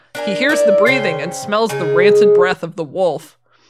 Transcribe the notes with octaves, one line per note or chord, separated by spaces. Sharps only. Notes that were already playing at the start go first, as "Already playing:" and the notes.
D4 A#4 G#5
E4 A#4 D5
C#3 C5 C#5 G5
C#3 D#4 G#4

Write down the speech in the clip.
He hears the breathing and smells the rancid breath of the wolf.